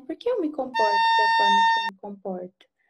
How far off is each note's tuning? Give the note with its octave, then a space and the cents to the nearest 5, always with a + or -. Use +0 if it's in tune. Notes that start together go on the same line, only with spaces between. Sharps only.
A#5 -40